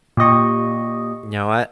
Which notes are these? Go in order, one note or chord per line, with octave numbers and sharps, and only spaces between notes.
A#2 G4 D#5 C#6